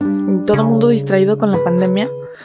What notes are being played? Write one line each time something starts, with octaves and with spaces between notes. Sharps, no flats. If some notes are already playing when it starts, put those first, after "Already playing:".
G3 D4
C#3
B4